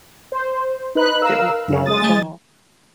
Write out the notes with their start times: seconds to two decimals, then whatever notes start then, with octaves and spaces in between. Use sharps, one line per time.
0.32 C5
0.95 D#4 B4 F#6
1.22 A#4 F5 E6
1.68 F#2 C#3
1.86 G#3 D#6 A6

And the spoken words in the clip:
て思ってその、